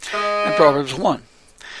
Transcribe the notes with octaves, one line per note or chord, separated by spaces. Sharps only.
G#3 D#5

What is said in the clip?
and Proverbs 1.